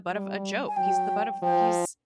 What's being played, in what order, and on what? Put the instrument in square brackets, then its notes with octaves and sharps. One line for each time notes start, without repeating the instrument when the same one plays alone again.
[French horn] G3
[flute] G#5
[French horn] F#3 [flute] G5
[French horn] F3 [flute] G5